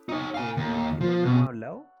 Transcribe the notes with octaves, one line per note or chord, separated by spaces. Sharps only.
D#4 C#5
F5 G#5
D#2
F3
B2